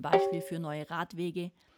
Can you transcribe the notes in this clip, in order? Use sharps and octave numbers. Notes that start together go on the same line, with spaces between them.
G4 C#5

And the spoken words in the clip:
Beispiel für neue Radwege,